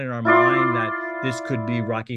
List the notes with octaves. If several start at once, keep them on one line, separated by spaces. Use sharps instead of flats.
E4 F4 D5 C6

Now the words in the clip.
in our mind that this could be Rocky